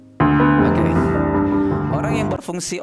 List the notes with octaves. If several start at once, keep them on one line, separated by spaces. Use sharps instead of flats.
D2
B3
F1
E3
C2
D4
G2
G2
D2
D2
G1